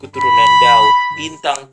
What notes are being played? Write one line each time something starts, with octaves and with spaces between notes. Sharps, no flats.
B5